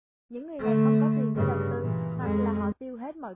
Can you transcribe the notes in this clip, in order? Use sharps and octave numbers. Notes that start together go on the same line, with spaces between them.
D3 A3
G2 C#3
A#2 E3
F2 G#3